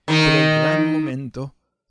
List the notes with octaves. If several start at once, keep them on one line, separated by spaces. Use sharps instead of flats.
D#3 D#4